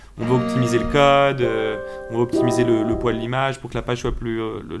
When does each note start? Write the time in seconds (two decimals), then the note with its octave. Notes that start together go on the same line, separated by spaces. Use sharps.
0.20 F#3 A#3 D#5
1.42 G4 C5 D5
2.33 E4 F#4 G4 D#5